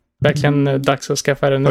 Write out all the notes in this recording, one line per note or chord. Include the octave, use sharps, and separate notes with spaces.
C3
F3
D3
C#3
C#4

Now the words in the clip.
verkligen eh, dags att skaffa det nu.